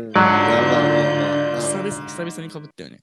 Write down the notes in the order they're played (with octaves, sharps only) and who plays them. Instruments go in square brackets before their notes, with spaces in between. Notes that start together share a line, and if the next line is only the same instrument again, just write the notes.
[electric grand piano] G#2 [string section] D3 F4 G6 [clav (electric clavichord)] F#3 [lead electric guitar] D5 F#5